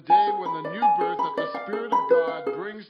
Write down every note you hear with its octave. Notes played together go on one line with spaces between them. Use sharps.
G#5
G#4
B5
D5
G#5
G#4
B5
D5
F5
G#4
B5
B4
F5
G#4